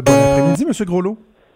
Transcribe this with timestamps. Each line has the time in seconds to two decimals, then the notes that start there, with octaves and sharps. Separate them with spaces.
0.06 C#3 C#4